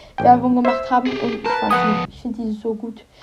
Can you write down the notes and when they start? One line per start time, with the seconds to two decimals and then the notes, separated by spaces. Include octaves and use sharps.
0.18 A1 G5
0.65 C5 E5 E6
1.06 G4 G#4
1.46 A#4 B4 A5
1.71 F3 B3 B4 F#5 G#5 D#6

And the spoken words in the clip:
Werbung gemacht haben und ich fand sie, ich finde sie so gut.